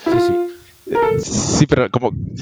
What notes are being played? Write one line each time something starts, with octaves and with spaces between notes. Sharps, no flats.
E4
F4
A#4
A4